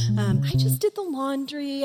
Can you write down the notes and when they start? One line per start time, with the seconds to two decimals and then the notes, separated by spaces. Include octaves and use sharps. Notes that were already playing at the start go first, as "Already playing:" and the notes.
Already playing: A#2
0.09 G#3
0.31 C#3
0.54 C3